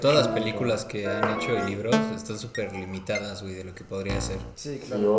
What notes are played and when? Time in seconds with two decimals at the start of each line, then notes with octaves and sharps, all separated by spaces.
0.15 E4
0.32 F5
1.04 E4 A#4 C5 D#5
1.34 E2 A#3 C#6
1.54 F3 A#3 C#4 F5
1.92 A3
2.55 A#6
3.15 C7
4.09 A#1